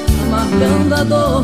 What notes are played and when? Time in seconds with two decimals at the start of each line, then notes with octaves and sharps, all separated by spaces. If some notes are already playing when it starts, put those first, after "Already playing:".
0.23 C4
0.52 G3